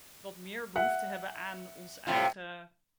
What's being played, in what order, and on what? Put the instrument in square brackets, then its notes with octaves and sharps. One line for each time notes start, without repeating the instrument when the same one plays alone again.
[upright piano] E5 F#5 F#6
[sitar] A2 C3 F4